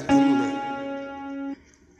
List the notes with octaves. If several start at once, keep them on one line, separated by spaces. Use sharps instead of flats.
C#4